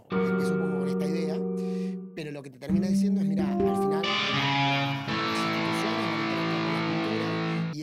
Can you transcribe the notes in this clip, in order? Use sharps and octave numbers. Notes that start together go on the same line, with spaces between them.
F#3 F#4 G4 A#4
G3
F4
G4
G#3 D5
C#3
E3 A3